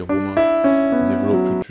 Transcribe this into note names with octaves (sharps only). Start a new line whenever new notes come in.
D4
E4
C#4
B3
F#3